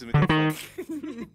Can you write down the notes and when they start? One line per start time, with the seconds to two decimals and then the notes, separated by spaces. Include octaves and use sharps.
0.14 D3
0.22 F#3
0.29 D#3